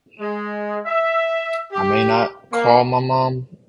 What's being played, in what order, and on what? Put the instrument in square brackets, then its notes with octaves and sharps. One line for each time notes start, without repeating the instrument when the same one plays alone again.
[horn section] G#3
E5
G4
A#3